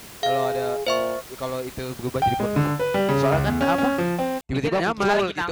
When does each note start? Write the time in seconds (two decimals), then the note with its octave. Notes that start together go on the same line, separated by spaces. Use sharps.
0.23 G#4 F5
0.87 A#2 C5 E5 C#6
2.22 G5
2.40 G#3
2.56 D3
2.79 B4
2.94 G3
3.09 C#3
3.32 C#2
3.46 E2
3.61 C#4
3.78 C#4
3.98 F3
4.19 C4